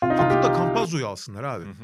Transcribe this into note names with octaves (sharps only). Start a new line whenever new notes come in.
C3 F4
D#4
C2 F4
G4